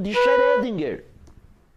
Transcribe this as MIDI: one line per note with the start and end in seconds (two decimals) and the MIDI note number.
0.15 0.60 71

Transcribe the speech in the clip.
de Schrödinger,